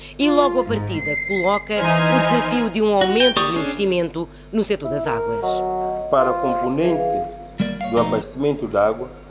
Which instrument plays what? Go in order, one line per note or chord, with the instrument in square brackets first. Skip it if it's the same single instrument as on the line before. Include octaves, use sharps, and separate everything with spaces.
[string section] F4
G#2
C7
E3 D#4 C5 G#5 F6
[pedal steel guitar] F#4
G5
A#3 G4 D5 C#6 D#6
C#4 D4 G#4
[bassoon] E4
A#4
[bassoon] F#3 [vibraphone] D#5
[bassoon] F4 [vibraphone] C5
[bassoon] E3 [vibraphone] G#4 F5
[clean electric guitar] G3 A#3 A#4 D5
C#5 F5
F2 B2 A3 C4 D#4 A#5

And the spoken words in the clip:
e, logo a partida, coloca o desafio de um aumento do investimento no setor das águas. Para a componente do abastecimento de água,